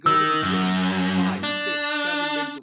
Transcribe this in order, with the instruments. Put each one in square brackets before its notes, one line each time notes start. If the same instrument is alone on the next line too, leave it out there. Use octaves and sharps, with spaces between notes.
[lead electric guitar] D#3 [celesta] E6
[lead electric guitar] F#2
D4